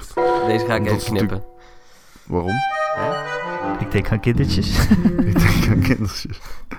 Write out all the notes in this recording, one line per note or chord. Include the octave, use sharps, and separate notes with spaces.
F4 B4 F#5
G5
D#5
D3
F#6
B4
F3
G2
C2 F2 G#2
F#1 F2
F3
F#2 E3 F3
F#1 G2 A#2 C#3
G2 C3 F3 C4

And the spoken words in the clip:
Goed, deze ga ik Omdat even knippen. Waarom? Hè? Ik denk aan kindertjes. ik denk aan kindertjes.